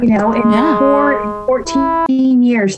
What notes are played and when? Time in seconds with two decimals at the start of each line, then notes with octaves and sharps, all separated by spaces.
0.13 G#3
1.67 E4